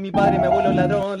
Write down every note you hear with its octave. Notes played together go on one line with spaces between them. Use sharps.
E2 D3 F3 G5
F5
E5
F5
E2 D3 F3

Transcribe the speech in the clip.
mi padre, mi abuelo ladrón,